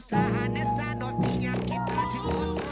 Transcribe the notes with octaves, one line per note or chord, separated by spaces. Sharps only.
B1 A#2 G#3 G#5
G#5
B1 B2 F#3
A#5
B5
D#2 D#3 F#3 A#5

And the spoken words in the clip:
sarrar nessa novinha que tá de copo